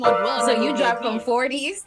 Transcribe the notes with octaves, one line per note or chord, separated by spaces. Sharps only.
A#4 B4 D5 F5 D6 E6